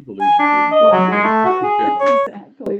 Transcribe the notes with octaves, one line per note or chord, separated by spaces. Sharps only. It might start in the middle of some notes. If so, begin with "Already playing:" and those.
G#5
D4
D#5
F#3
G#3
A3
F#4
G#4
C#5